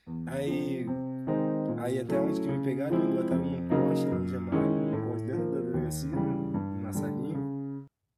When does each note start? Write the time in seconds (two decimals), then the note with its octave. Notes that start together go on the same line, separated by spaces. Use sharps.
0.07 E2
0.47 C3 F3
0.87 C3
1.27 D#3 G#3 C4 D#4
1.68 A#2
2.09 F#3 A3 C#4 E4
2.49 C#3
2.89 F3 G#3 C4 E4
3.31 F2
3.70 C#3 F#3 A#3 D#4
4.12 F#2
4.52 D#3 G#3 C#4 E4
4.93 A2
5.33 F3 A#3
5.74 D#2
6.13 C#3 E3 G3
6.54 G2
6.95 D3 G3
7.34 C#3